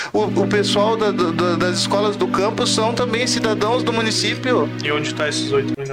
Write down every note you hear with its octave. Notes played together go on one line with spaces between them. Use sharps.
A#2 G3 B3 D4
A#2 F#3 B3 D#4